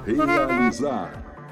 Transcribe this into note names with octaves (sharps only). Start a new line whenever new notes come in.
D#4
F4
D#4
F4
F#4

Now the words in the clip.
Realizar.